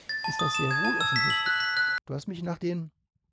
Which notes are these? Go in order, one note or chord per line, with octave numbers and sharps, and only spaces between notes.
A6
A5
D#6
E7
G#6
A5
E6
B6
F#7
F#6
B6
F#6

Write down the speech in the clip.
ist das sehr wohl offensichtlich. Du hast mich nach den